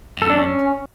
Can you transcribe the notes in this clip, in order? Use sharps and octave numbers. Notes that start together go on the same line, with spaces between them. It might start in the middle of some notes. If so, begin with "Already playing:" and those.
A4
D4
C#4